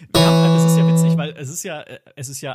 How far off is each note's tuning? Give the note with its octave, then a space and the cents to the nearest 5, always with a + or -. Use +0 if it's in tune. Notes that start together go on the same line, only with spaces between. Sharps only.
E3 +0 C#5 -10